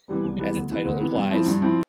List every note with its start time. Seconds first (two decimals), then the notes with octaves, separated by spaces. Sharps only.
0.08 C3 E3 G3 B3
0.23 C2
0.39 C3 E3 G3 B3
0.55 D2
0.70 C3 E3 B3
0.85 D2
1.00 C3 E3 B3
1.15 G2
1.31 F3 C4 E4
1.46 G2
1.62 F3 C4 E4